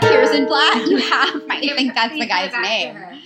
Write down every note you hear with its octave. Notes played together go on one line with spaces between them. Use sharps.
D#4 A4 A#4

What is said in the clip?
Kirstenblatt, you have my, I think that's the guy's name.